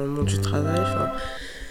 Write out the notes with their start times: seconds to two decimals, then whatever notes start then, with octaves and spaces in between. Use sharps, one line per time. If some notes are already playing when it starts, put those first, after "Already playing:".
0.21 G2
0.60 C4 E5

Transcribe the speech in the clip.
le monde du travail,